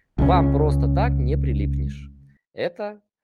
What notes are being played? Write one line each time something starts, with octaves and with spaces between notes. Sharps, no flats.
C#2 F3 C#4